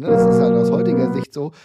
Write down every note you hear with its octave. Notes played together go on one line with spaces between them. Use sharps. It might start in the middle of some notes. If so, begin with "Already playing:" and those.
B2 F#3 A#3
B3